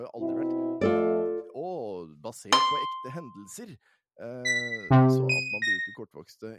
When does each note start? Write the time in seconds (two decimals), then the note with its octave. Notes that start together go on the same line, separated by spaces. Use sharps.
0.19 B2 C4 E4
0.81 F2 A3 F4 A4 D5
2.52 C6
4.45 B6
4.90 C3
5.29 D#7
5.62 A#6